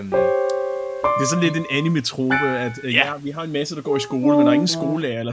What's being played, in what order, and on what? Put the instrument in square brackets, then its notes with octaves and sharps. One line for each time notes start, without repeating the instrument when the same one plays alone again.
[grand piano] G4 C5 C#5
D5 C6 D6
G#5 E6 F#6 A6 C#7 D7
[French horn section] G#4
D4
E3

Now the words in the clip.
Øhm, det er sådan lidt en anime-trope, at øh, Ja. ja. ja, vi har en masse, der går i skole, men der er ingen skolelærer eller